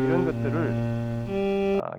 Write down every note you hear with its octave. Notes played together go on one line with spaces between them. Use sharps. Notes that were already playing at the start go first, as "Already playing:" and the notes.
Already playing: C3
A#2
G3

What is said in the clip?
이런 것들을 아,